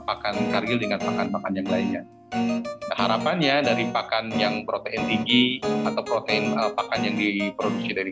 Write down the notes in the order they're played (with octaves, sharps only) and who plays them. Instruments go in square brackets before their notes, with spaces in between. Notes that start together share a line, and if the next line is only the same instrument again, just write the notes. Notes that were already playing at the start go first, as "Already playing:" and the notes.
[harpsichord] B1 A#2 G#3 B3 A#4
B4
D5
D#5
B1 A#2 G#3 B3 F5
A#2 F#3 A#3
A#2 F#3 A#3 F#5
D#5
D5
D5
B1 B2 A#3
A#4
F#4
B1 B2 A#3 F#4
D#2 D3 F#3 B3
D#2 D3 F#3 B3
A#4
D2 D3 G#3 B3 G#4
A#4
G#4
D2 D3 G#3 B3 F4
F#4
G#4
A#4
B1 A#2 F3 F#4
F4
D#4
B1 A#2 F3 F4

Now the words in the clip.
pakan kargil dengan pakan-pakan yang lainnya. Nah harapannya dari pakan yang protein tinggi atau protein uh, pakan yang diproduksi dari